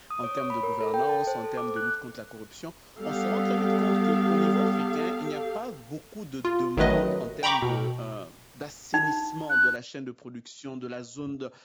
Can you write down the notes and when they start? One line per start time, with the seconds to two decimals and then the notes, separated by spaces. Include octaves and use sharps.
0.11 D#6
0.23 C#5
0.37 C#5
0.50 B5
0.63 A#4
0.81 A4
0.94 G5
1.09 A5
1.27 C5
1.44 A4
1.57 D6
1.76 F#6
3.01 G3 B3 G4 A4 F5
6.45 F4
6.77 A1 D#3 F#3 A3 B4 D#5
7.43 G5 A#5 B5 C#6 D6
7.62 B2
8.94 D#4
9.50 F#6